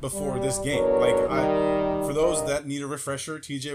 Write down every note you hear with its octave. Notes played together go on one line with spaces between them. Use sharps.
G3
E2 F#3 B3 D4 A#4 C#5
D#3 G3
G2 D#3 A#4 D#5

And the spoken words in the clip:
before this game. Like I, for those that need a refresher, T.J.